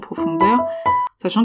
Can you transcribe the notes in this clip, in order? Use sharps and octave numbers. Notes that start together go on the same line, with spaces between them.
E4
B5
E5
B5